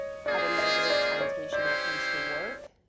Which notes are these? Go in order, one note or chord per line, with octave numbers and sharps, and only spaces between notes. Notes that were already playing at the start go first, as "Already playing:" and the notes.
Already playing: C#5 D#5
A#3 C#4 F4 G#4 C5 D5
D#5
D5
C#5
C#4 E4 G4 C5 D5